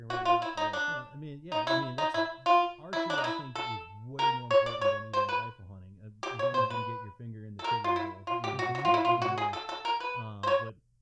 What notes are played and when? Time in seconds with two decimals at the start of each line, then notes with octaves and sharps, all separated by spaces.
0.10 F#4
0.25 F4
0.42 E4
0.57 D#4
0.73 D4
1.52 D#4
1.67 E4
1.98 D#4
2.14 E4
2.46 F4
2.93 E4
3.10 D4
3.18 D#4
3.24 E4
3.55 A4
4.19 A#4
4.51 C#5
4.66 D5
4.81 C#5
5.13 C5
5.29 B4
6.23 G4
6.39 C#5
6.54 C5
6.70 B4
7.59 A4
7.64 A#4
7.84 F4
7.96 E4
8.27 F4
8.44 G4
8.59 F#4
8.75 F#4
8.85 F4
8.94 E4
9.05 F4
9.22 F#4
9.38 G#4
9.53 A4
9.69 A4
9.85 A#4
10.00 B4
10.43 C5
10.47 C#5